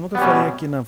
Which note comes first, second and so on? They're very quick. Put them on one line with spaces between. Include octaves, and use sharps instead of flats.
B3 G3 C#4 B2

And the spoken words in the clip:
nunca falei aqui na,